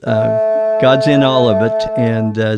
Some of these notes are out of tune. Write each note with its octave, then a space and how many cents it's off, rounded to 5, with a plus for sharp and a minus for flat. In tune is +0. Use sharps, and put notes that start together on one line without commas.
A3 -15